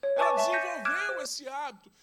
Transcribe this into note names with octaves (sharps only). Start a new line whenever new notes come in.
C#5
B4 G#5 A5 C#6 D6 A6
E5 A5 C#6
G6 A#6 B6 C#7 D#7
D6 F6 F#6 G#6 D7 E7
C5